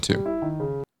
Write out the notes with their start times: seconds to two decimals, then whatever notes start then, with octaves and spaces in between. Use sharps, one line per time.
0.09 G3
0.26 E4
0.42 D#3
0.60 C#3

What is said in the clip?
to.